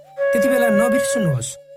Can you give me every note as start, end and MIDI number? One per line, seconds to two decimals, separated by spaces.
0.18 1.31 73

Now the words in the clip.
त्यति बेला नबिर्सनुहोस्